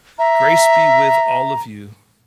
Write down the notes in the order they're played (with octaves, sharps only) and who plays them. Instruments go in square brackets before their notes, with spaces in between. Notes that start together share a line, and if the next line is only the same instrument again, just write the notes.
[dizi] E5 [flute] A#5